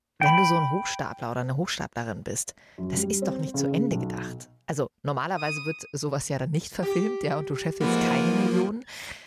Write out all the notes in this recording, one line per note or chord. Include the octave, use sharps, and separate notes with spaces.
G5 B5
F#2
G3
C4
C#3
C#3
B1
D#6
G4
G#2 E3 F3 A#3 B3